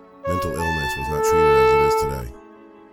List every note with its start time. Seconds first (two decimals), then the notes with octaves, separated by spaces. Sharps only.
0.25 C#5
0.59 A5
1.09 A4